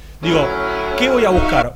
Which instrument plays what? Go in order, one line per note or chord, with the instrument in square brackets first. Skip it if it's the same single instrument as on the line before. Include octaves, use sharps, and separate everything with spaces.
[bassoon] A2 [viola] F#3 E4 [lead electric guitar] C#4
[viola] F#3 [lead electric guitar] D#4 [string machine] E5 F5 C#6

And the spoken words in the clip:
Digo, ¿qué voy a buscar?